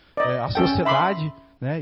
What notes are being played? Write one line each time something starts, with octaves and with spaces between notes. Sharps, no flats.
D5 D#5
C#4 A4 G5
E5 B5 C6 D6